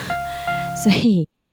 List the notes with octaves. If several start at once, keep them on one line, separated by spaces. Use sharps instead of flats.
C#2 F5
C#3 F3 F5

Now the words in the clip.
所以